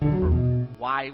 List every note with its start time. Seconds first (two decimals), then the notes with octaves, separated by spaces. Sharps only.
0.01 D3
0.12 F#3
0.22 E2
0.32 B2